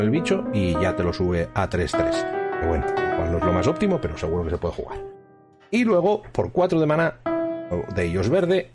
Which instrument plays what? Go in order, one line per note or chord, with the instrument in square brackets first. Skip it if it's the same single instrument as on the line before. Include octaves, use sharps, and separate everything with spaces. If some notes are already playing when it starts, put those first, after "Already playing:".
Already playing: [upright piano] A3
B3
C4
D#4
E4
F#4
G4
F#4
G4
F#4
E4
D#4
G4
E4